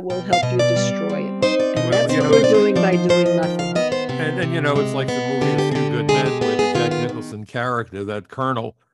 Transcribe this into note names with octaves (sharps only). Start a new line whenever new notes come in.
B2 G5
F5
B2 D#5
D5
G3
C4
D#4 C5
D5
B2 D#5
D5
C4 C5
D5
C5
D#4 D5
C5
F3 D5
C5
F3 C5
D#5
D#3 G5
F5
B3 D#5
C5
C3 G4
C3
G#3
B3
D3 G4
G4
G#4
D3 G4
G#3 G#4
G4
B3 G4
G#4
D#3 F4
F4
D#3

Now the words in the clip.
We'll help you destroy it, and well, that's what know, we're doing by doing nothing. And and you know, it's like the movie The Few Good Men, where the Jack Nicholson character, that colonel,